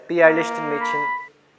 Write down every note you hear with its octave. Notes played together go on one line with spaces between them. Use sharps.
A#3
B5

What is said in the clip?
bir yerleştirme için